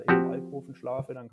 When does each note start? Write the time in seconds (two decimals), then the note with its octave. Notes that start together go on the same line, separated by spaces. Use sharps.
0.08 F3 C4 F#4 G4